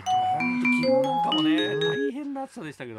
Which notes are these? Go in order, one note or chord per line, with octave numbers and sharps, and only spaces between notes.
F#5
B3
B3
C5
G#5
D#4
G#4
G#4